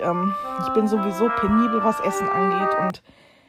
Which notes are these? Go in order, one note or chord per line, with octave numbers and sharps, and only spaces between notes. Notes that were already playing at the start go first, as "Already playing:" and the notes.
D5
C4
E4
A#3
D5
D4
G4
G4
D#4